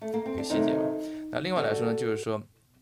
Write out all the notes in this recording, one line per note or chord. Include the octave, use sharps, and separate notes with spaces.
A3
A#3
C4
D4
C3 D#3 F#3 A3 D#4
D3 G3 F#4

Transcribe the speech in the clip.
一个细节吧。那另外来说呢，就是说，